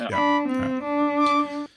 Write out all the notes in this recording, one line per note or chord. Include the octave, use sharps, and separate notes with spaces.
D4 B5
C4
D4
D6